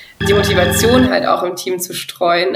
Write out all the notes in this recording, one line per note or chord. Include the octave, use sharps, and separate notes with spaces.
E2 G#2 G4 A5 G#6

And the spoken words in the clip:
die Motivation halt auch im Team zu streuen.